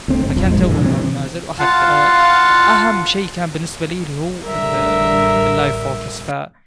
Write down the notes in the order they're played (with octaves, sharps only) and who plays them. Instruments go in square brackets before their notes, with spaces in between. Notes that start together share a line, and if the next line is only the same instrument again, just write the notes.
[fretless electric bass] D2 C4
G1
E1 A#1 F2 F3
D#1 G2 F3 G#3
G2 A#2 E3
C3 E3 G3 C4
[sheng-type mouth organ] F4 F5 F#5 A5
[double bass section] A1 D3 G3 [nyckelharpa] A#4 E5